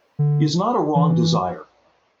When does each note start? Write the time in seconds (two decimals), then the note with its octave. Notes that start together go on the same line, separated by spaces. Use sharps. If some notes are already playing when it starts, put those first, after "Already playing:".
0.19 D3
0.95 E3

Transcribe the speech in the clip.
is not a wrong desire.